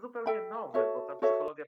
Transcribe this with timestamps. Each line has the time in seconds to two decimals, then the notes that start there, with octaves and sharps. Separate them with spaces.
0.26 A4 E5 G5 B5
0.74 F#4 A4 C#5 E5
1.22 F#4 A4 C#5 E5